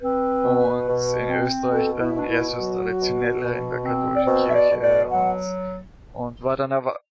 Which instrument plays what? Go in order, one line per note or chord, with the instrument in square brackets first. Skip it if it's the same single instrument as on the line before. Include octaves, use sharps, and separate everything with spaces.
[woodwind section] C4 B4
B2
B2
C4
B2 A4
E4
B2 D4
E4
F#3 F#4
B2
B2
C4
D5
B2 C5
E5
D5
B2
D5
F#3 F#5